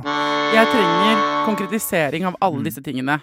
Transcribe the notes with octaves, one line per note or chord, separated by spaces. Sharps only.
D3 A4 C#6